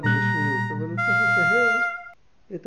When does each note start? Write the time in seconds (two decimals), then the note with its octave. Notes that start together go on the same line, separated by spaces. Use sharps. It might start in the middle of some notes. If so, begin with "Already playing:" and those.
0.04 A#2 G3 A#5 F#6
0.98 F5